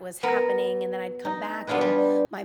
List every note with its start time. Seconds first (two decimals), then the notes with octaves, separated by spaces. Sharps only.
0.23 B3 A#4
1.25 D#4
1.67 B3 D4 F4 G#4 B4
1.81 G3